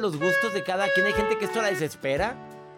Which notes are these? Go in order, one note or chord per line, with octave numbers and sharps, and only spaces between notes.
C#5
C#5
A4
F#4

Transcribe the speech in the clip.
los gustos de cada quien. Hay gente que esto la desespera.